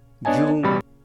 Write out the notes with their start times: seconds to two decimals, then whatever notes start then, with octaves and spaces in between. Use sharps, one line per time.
0.25 B3 D4 C#5 D#5 G#5 A5
0.63 A1 B2 G3 B5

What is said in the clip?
Jung